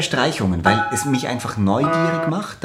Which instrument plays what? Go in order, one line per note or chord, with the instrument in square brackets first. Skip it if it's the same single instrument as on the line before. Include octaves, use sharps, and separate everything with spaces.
[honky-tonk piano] G#5 E6 F#6
[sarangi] E3 [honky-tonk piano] D#6